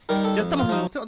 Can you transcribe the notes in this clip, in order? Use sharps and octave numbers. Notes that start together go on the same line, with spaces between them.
D#3 G3 A#4
A4
F2
F4
F3 D#4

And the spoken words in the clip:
Ya estamos en los temas.